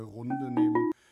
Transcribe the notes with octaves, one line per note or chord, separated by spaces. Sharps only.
C#4
D#4
F4